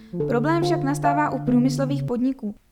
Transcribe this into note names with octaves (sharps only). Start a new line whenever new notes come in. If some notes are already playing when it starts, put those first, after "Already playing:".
Already playing: A3
F3
D3 A4
F4
F5
B3
C#3 C#5